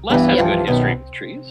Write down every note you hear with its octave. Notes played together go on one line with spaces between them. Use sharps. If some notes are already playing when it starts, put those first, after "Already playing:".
G2 E3 B3 B4
G2 E3 F3 F4
F#2 B2 D#3 B3